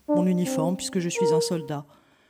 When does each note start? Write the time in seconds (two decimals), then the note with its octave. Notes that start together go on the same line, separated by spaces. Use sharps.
0.09 D4
0.45 C4
1.17 A#4